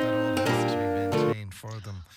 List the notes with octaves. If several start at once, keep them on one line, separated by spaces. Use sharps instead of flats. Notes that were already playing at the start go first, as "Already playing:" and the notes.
Already playing: C4 D#4
C4
A#2 G3 A#3 D4
D3 F3 A3